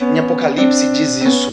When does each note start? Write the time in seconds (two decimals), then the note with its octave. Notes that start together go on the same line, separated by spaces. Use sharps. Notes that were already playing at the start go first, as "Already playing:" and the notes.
Already playing: B3 C#4
0.58 C4 D4
1.21 C4
1.25 B3 C#4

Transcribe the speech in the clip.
em Apocalipse diz isso: